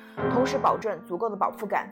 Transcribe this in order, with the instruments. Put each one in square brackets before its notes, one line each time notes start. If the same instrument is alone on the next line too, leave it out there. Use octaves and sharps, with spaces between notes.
[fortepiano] E2 B2 G#3 C4